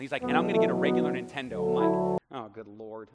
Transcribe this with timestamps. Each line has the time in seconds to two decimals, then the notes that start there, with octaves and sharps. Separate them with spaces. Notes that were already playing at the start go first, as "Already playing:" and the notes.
0.21 E2 B2 F#3 A3 B3
0.52 A3
0.84 B3
1.47 D2 D3 F#3 A3
1.78 E4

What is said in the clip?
He's like, and I'm going to get a regular Nintendo. I'm like, oh, good lord.